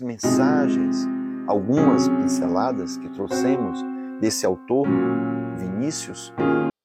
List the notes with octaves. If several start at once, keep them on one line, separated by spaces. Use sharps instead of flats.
C3 F3 G#3 D#4
C3 F#3 C#4 G#4
C4 F#4 C5
A#2 F#3 C#4
D#3 A#3 C#4 F4 G#4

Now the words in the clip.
mensagens, algumas pinceladas que trouxemos desse autor, Vinícius,